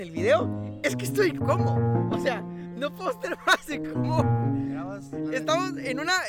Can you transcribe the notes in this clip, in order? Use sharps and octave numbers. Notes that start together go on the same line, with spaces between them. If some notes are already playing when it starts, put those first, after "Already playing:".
G#2
G#2
B2
C#3
C#3
A#2
A#2
A#2
F3
F3
D#3
B2
A#2
C#3
D#3
C#3
D#3